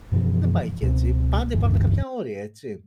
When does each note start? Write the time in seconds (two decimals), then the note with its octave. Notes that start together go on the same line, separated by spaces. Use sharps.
0.12 F#2 B2 E3 F3
0.82 C#2 B2 A3 C4
1.53 F1 D2 G2 E3